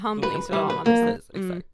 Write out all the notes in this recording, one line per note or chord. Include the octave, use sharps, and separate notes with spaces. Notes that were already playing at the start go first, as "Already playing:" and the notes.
B4
G3
B4
A#3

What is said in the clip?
handling kan- så ja, var det- man liksom. Precis, exakt, Mm.